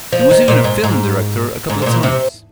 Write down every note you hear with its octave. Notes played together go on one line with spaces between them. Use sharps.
F3
D#3
A#2
G#2
G#2
G#2
C3
A#2
C3